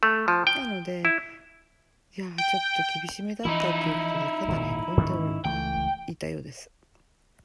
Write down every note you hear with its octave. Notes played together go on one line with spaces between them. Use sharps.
A3
F3
G5
E4
G5
E3 F3 D#4 E4
D#1 G#1 A#2
G#2 D#3 C#4
C#2 E3 A3 G5